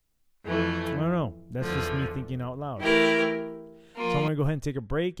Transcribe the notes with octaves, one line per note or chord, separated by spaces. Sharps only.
F2 E3 A3
E2 D3 F3
E3 A3 E4 G4 A#4
F3 A#3 F4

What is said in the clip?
I don't know. That's just me thinking out loud. So I'm going to go ahead and take a break.